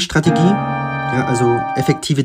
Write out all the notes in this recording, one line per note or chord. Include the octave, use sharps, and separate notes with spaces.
D2 C#3 A#3 D#4 D5 G5